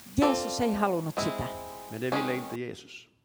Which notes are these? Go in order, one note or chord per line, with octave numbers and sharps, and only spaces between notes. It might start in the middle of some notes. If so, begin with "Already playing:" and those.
C4 F4 A4 D5
G#3 C4 E4
D#3 G#3 C#4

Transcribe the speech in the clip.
Jeesus ei halunnut sitä. Men det ville inte Jesus.